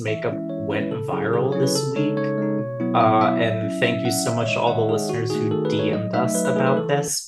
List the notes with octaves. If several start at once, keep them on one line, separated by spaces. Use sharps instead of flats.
E3 E5
G#3 C#4 E4
E3 C#5
G#3 C#4 E4 B4
C#3 A4
F#3 C#4 E4 G#4
C#3 G#4
F#3 C#4 E4 C#5
B4
C#3 A4
G#3 D#4 C#5
C#3 C#5
G#3 D#4
B2
F#3 B3 E4
B2 E5
F#3 B3 E4 E5
F#3
C#4 E4
F#3 E5
C#4 E4 F#5
D#3 E5
C#5
G#3 D#4 D#5
D#3 F#5
G#3 D#4 G#4
D#3 F#4
A3 D#4 G#4
D#3 A4
B4
A3 D#4
C#5
F#3 D#5
A3 D#4 E5
F#3 B4
B4
A3 D#4 G#4
B4
E3 A4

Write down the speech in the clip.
makeup went viral this week. Uh and thank you so much to all the listeners who DM'd us about this